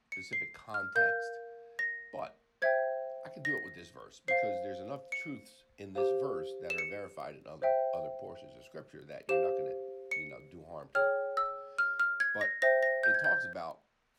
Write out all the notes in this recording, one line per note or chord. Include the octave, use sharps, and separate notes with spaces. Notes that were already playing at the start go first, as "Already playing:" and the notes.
C#7
C7
F6
A#4 F5 G6
A#6
C5 E5 G5 G#6
A#6
C5 F5 C7
C#7
G4 C5 F5
E7
C#7
C5 E5 G5
G4 C5 F5 E7
C#7
G#4 C#5 G5 F6
E6
F6
F6
G#6
A#6
C5 E5 G5 A#6
A#6
G6
G#6
G6